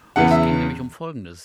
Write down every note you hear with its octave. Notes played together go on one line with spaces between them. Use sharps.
E2 C#3 E3 B3 F#5
E5